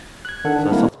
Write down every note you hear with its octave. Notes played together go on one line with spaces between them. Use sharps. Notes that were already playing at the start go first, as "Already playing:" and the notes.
F#6 G#6
D#3 D4 A4 F#5
D#3 D4
G3 G#3 A#3 C4 E4 A#4